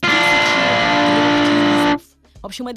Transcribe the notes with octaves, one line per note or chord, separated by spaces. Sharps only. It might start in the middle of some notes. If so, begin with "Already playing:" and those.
D4 F4